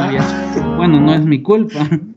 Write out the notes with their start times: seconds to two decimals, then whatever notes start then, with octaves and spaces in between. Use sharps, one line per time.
0.14 C#2 C#3 F#3 C#4
0.56 D#2 D#3 G#3 A#3
0.98 C#3 F3 G#3